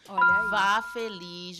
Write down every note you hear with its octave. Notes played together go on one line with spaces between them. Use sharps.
B5 F6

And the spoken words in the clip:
Olha aí. Vá feliz,